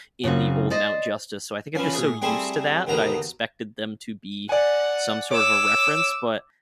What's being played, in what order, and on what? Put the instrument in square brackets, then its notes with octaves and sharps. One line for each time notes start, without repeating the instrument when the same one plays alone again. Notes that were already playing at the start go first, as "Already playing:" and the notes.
[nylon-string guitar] F#2 C#3 C4 F#4
C5 D5 D#5
[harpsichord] E3 F3 C#4
G#4
G3 A3 C4 E4 G#4
D#2 B2 D3 D#3 A#5
[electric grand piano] D5 G#5 [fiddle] F#5
[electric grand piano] C#5 [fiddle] D6 E6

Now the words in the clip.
in the old Mount Justice. So I think I'm just True. so used to that that I expected them to be some sort of a reference. But